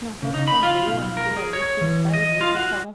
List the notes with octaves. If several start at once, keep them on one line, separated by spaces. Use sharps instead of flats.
C#3
D#4
B5
F4
B1
A#4
G#4
C#5
E3
D#5
F4
F#4